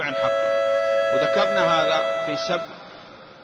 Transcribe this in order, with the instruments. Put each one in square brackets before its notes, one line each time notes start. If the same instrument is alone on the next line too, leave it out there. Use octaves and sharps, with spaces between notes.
[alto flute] C#5 [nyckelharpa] E5